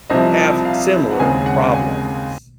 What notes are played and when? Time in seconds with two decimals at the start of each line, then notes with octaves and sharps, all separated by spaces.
0.10 C2 C3 F3 D#5
0.65 F5
1.11 F#5
1.19 D#2 C#3 G#3 C4 G#5
1.46 F#5
1.74 G#5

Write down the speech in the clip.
have similar problems?